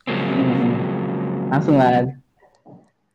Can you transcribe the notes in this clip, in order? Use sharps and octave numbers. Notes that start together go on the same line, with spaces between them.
C#3 F3 F#3 G#3 A#3 C4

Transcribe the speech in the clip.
Hmm, Langsung Lan.